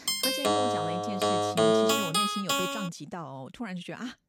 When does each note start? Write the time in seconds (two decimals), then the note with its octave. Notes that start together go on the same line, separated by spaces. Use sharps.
0.08 C6
0.24 C5
0.45 G#2
1.22 G#2
1.58 A2
1.89 C#4
2.15 G#4
2.50 C#4